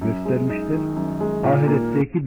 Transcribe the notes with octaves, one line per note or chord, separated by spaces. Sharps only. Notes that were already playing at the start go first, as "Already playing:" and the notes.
F#2
G#3
D#4
D#3
F#2
G#3
A#2
A#3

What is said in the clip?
göstermiştir. Ahiretteki